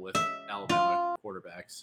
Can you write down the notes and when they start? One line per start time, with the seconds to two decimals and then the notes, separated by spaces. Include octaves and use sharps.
0.15 E5
0.69 F4